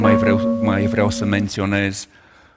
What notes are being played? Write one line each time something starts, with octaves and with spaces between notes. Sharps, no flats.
A#3 C#5